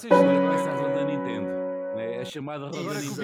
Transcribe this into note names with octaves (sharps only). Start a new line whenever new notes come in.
F#3 C#4 B4